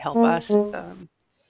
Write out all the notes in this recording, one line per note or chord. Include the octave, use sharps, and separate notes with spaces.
A#3
G#3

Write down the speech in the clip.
help us um,